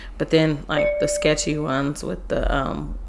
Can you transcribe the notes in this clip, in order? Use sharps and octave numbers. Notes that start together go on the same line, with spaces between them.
D5 C#7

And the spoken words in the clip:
but then like the sketchy ones with the um